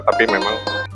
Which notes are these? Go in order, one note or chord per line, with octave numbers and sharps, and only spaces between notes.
F5
D#4
C5
C5